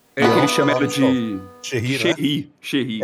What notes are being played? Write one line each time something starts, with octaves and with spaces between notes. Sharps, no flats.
B3 B4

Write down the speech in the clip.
É que ele chama ela de. Cherry, Cherry, Cherry.